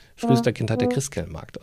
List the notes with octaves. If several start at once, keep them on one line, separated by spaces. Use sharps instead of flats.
A#3
B3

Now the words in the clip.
frühester Kindheit der Christkindlmarkt.